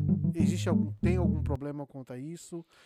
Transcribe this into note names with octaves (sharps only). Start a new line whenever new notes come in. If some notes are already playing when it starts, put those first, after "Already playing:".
Already playing: G2 D3
F3 G3
E3 F#3
G#2 F#3 G#3
G3 A3
E2 B2 F#3 G#3
F#3 G#3